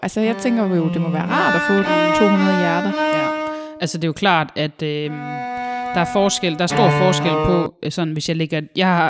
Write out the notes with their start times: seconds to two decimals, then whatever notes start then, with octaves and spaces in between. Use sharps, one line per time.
0.23 G3
0.76 F3
1.30 D4
1.85 D#4
2.38 D4
2.92 D#4
5.08 B3
6.69 D3
7.23 D#3